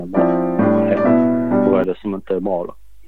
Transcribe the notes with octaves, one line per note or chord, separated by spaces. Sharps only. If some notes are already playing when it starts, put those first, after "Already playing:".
F3 C4 E4 D5
A2 G3 D4
D5
B2 B3 E4 E5
B2 G3 D4